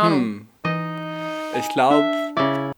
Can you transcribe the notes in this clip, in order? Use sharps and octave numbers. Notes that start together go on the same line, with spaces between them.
E3 D#4 D#5
G#5
D4 E5
C#3 E4 D5 E5